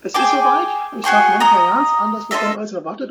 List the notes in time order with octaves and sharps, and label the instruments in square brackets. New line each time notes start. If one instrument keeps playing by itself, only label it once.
[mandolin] G#4 G5 D6
F#4 G#4 G5 C#6
D#5 A#5 D#6
F4 A4 D#5 E5